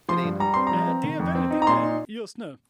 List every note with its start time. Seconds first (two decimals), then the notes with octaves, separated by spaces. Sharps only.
0.09 F3 C6
0.24 G2
0.40 G3 A#5
0.54 C4 C6
0.67 F3 A#5
0.88 C4
1.04 D#3
1.20 F2
1.35 C4
1.51 D#4
1.62 A#5
1.67 A#2 C6
1.83 D#4